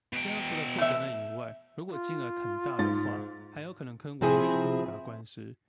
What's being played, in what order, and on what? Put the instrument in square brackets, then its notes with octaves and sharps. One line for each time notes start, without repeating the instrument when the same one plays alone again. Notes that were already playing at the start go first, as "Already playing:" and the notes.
[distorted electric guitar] B2 G5
[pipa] A3 E5
[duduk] F4
[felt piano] G#2 A6
[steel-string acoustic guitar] C3 F3 C4 E4 G#4